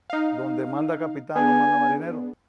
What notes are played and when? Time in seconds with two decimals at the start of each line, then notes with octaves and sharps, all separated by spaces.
0.10 D#4 F5
1.36 B3 D4 G#4 G#5